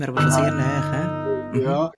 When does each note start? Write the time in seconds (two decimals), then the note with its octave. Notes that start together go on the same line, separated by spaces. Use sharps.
0.17 G1 D#4 E6 F#6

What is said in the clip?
wir aber schon sehr nah, he? Mhm. Ja,